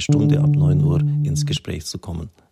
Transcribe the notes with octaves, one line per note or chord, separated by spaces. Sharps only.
D3